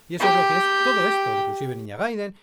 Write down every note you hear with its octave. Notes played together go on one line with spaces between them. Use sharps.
G4 G5